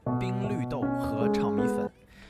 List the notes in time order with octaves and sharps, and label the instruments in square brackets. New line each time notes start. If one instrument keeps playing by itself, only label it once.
[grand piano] B2
B2
C#4
G#3
B3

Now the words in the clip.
冰绿豆和炒米粉，